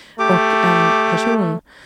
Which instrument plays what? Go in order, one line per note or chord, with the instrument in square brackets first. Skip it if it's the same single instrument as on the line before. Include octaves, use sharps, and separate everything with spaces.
[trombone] A3 [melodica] G4 D6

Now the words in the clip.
Och en person